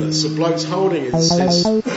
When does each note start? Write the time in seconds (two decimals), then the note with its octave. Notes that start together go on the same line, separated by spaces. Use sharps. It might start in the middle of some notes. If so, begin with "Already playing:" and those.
Already playing: D#3
1.13 E3
1.30 F3
1.40 F#3
1.48 F3
1.65 A3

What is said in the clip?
this. A bloke's holding his, his